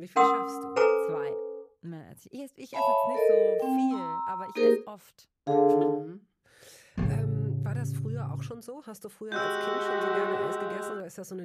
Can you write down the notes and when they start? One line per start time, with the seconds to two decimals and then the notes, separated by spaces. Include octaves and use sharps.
0.16 C#4 A#4 F#5 C6 D#6 E6
0.76 A4 B4 C5 G#5 A#5 D6
2.74 C#5 E5 F5 G#5 A5 B5
3.14 A4 A#4 D5 D#5
3.60 C4 G5
3.91 A#5 C6 E6
4.55 A#3 D#4 G4 G#4 A#4 C5
5.47 D3 G#4 F5
6.97 A1 C#3
9.32 G#3 F#4 G4 E6 F#6 G6